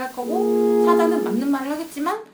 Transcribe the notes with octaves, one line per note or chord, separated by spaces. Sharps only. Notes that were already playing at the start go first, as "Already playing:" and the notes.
A#3 F4 G#4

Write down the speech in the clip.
할 거고 사자는 맞는 말을 하겠지만